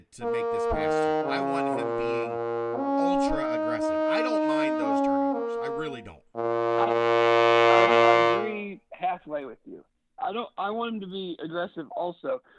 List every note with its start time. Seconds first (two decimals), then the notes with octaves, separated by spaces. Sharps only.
0.22 A#3
0.73 D#3
1.24 C#3
1.75 A#2
2.26 A#2
2.77 C#4
3.28 D#4
3.79 D#4
4.31 D#4
4.82 C#4
5.34 A#3
6.36 A#2
6.87 A#2
7.89 A#2